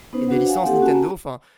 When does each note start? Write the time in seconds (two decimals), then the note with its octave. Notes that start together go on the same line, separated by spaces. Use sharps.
0.13 B3 C#4 D#4 B4 C5
0.28 D4 F#4 B4 F#5
0.46 C#5 F5 F#5 G#5
0.65 A#3 C4 D#4 G4 A4 F#5
0.81 C#4 F#4 G#5 A5
0.93 A#5